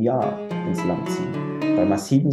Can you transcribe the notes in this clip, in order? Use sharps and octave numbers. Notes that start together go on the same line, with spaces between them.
G#3
F3
E4
F#3
D3
D#4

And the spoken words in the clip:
Jahr ins Land ziehen. Bei massiven